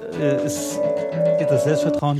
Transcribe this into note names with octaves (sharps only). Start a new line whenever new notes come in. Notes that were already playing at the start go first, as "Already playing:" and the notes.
Already playing: A3
B3 D4
A3 C#4
G3 B3
F#3 A3
F#3 A3
E3 G3
F#3 A3
G3 B3
F#4
C#4 E4
D4 F#4
D4 F#4